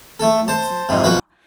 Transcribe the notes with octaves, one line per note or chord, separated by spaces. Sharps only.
A3 A4
C5 A5
F2 G#2 C3
B1 F3 F#4 B4